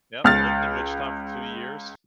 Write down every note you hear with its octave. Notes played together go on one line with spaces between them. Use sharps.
C#2 F6 A6